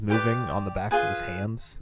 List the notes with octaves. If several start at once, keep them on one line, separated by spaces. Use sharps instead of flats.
G4 B4 D5 G5
F4 G#4 B4 G#5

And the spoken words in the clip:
moving on the backs of his hands.